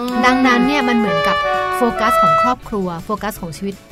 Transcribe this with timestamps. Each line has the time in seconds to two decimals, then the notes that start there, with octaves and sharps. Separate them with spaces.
0.12 F#4
0.44 G#4
1.07 D5
1.44 F#4
1.97 E5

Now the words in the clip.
ดังนั้นเนี่ยมันเหมือนกับโฟกัสของครอบครัว โฟกัสของชีวิต